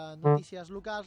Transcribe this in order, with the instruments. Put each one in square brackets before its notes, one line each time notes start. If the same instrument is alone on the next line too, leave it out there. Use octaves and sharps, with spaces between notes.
[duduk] D3